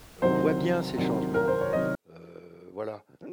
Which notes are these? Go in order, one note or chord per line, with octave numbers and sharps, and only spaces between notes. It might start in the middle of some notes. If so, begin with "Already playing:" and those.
C2 C3 D#3 F#3 C5
C2 C3 D#3 F#3
A#4
C5
C#5
C3 D#3 F#3 D#5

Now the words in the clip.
voient bien ces changements. Euh, voilà.